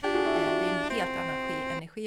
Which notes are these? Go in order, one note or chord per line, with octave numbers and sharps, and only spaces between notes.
D4 F4 G4
F#4 G#4
E4 F#4
F4 G4
E4 F#4
C4